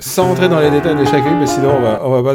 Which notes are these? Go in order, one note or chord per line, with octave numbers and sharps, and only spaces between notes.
C3
E3
E2
D3
G#4
D4
F4
B2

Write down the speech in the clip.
Sans rentrer dans les détails de chaque film, parce que sinon on va, on va